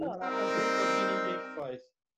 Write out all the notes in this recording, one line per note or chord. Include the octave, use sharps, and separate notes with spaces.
G3 C4 D#4 A#4